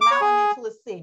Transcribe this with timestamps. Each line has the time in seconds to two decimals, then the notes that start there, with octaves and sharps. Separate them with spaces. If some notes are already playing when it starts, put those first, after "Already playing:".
0.01 D6
0.11 C#5
0.21 G#4